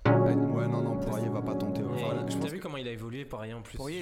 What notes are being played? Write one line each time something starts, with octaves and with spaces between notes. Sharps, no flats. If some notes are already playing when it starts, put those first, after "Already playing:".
A#2 D3 F#3 G#3 C#4